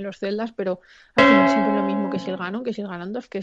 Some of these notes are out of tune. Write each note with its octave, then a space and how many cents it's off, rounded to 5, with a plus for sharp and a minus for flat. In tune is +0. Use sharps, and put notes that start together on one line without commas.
C#4 +0 C5 -20 E5 +20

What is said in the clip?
los Zeldas, pero al final siempre es lo mismo que si el Ganon, que si el Ganondorf, que